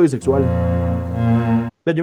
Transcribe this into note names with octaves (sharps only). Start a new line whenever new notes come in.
F2 A#2
A#2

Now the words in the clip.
bisexual. Yo